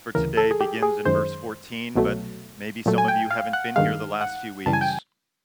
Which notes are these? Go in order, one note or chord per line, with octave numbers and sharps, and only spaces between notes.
D2 C#3 E3 A#4
A4
G#4
G4
G#4
F#2 D#3 G#3 C5
C2 B2 F#3 A3
A#2 F#3 A3
G#5
G5
F5
F#5
G2 D#3 G#3 F5
F#5
F#2 C#3 E3 G3 A5
G#5
G5